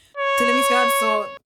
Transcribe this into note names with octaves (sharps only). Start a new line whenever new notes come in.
C#5